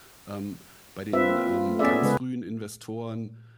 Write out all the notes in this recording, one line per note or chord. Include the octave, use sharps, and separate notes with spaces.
C4 F4 B4 E5
A#3
F4
A3
B3 C#4 G#4 D5 E5
C#3 G#3 B4